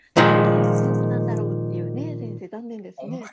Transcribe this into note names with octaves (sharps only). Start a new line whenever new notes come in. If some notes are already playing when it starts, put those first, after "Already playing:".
A#2 D#3 F3 G#3